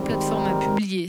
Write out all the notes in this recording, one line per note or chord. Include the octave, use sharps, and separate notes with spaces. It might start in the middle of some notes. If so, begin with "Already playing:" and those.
Already playing: G#2 D#3 G3 C4
A#4